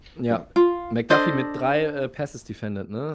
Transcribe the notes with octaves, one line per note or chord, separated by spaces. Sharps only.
F4
D4 A4 C5 D#5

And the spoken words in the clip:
Ja, McDuffie mit drei äh, Passes defended, ne?